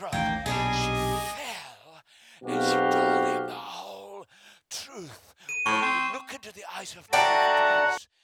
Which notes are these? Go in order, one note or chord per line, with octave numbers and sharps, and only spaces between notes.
A1 D#2 A#3 G5
B1 A#2 G3 D4 G#4 D#5 G#5
B1 B2 C4 F#4 G4 F5
D#7
A2 C#6
C4
D4 F#4 A4 E5 F#5 G5 A5 A#5